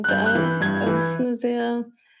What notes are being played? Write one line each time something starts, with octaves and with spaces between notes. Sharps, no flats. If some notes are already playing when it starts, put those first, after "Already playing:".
F#6
G2 G6
F#6
E3
G6
G2 G#6
E3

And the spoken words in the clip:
Das ist eine sehr